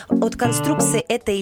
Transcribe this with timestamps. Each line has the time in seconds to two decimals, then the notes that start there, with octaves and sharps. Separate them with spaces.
0.11 F#3 A#3 C#4
0.44 B2 D3 D4
0.78 F#3 A#3 C#4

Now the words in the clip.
от конструкции этой